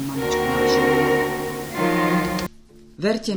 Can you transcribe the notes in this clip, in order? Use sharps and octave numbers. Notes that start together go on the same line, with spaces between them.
D#2 D3 C4 F#4 A#4
D#3 F3 F#3 F4